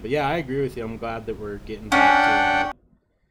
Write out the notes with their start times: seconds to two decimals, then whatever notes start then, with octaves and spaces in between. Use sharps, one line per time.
1.92 C#4 D4 F#5 G5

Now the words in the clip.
But yeah, I agree with you. I'm glad that we're getting back to a,